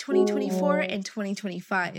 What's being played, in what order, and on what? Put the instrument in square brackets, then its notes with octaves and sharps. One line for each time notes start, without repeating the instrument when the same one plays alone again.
[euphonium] G#3 [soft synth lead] F#4
[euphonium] F#3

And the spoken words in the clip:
2024 and 2025.